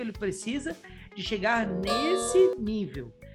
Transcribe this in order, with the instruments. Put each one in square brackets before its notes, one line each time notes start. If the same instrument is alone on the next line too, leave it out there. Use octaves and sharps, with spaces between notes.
[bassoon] D#2
[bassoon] A#3 [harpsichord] C#5 D5
[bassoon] B4